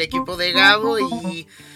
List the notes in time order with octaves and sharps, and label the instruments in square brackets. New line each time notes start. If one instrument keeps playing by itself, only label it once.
[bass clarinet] C4
C4
C#4
C4
C#4
C4
A#3
F#3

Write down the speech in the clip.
equipo de Gabo y,